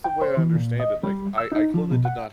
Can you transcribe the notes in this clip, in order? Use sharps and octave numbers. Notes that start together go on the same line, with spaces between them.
G5
C5
E3
A#2
D#5
G3
E6
D#4
F3
B2
F#5